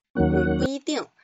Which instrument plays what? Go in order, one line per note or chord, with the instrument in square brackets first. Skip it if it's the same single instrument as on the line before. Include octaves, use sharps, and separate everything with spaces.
[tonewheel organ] D#2 D#3 F#3 A#3 C#4 F#5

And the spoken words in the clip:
嗯，不一定。